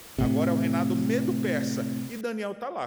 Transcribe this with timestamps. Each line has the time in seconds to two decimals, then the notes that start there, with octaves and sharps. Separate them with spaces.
0.18 A2 C3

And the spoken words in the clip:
Agora é o reinado medo-persa. E Daniel está lá.